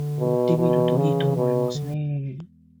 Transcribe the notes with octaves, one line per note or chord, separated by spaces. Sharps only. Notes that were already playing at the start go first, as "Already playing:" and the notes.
Already playing: D3
B2
B2 E3
C#3
B2
D3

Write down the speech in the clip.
行ってみるといいと思いますね。